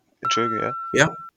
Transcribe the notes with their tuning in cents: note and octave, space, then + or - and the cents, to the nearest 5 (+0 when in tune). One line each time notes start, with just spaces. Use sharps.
E6 +35